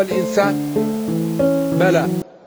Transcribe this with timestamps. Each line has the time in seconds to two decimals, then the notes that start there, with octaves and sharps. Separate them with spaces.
0.11 A3 C5
0.43 D3
0.76 A3
1.08 E3
1.39 C#4
1.72 E3
2.04 F#3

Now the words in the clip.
الإنسان؟ بلى.